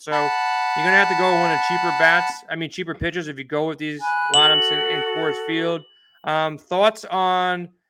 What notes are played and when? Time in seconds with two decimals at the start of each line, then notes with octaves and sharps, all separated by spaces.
0.12 F#5 A5 B5
4.01 G#5 B5 F#6
4.34 F#4 A4 F#7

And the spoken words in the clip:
So you're gonna have to go one of cheaper bats. I mean, cheaper pitchers if you go with these lineups in, in Coors Field. Um, thoughts on